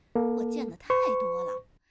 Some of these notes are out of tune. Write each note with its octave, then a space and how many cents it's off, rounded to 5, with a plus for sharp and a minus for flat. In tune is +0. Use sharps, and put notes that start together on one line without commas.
A#3 +25 A4 +0
C5 -45 C#6 +0